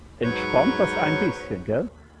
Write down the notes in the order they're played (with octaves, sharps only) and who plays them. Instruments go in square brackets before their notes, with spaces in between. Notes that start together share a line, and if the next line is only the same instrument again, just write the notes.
[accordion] G#2 F#3 B4 C#5 C#6 G6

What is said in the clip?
entspannt das ein bisschen. Gell?